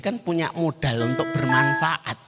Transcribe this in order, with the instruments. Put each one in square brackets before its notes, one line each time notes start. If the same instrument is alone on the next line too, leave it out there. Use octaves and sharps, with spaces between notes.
[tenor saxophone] E4
[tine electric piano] A5 G#6